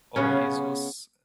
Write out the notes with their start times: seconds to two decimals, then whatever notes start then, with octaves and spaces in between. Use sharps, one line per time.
0.16 C#3 B3 C#4